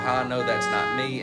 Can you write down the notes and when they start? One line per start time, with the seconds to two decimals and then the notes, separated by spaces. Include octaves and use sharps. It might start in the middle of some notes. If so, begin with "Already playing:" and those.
Already playing: G#4
0.40 G#4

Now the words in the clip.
how I know that's not me